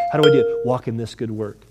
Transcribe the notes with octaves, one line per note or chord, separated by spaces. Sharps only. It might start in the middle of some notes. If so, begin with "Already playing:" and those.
Already playing: F5
A#4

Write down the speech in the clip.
How do I do it? Walk in this good work.